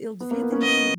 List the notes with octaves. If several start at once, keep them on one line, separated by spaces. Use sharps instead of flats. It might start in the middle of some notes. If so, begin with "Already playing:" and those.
B3
A#3
B3
C#4
B3 D#5